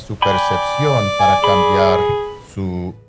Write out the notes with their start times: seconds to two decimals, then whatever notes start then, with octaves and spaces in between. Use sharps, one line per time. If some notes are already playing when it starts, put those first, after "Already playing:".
0.22 D5 G5 G#5 B5
1.20 G#5
1.44 G#4 B5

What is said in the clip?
su percepción, para cambiar su,